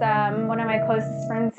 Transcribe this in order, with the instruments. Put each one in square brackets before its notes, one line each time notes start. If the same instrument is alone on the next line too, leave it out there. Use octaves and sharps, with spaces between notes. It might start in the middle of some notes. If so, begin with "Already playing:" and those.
Already playing: [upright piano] C#3 D#5
C#3
E3
A#3
C#3 E5
C#3
E3
A#3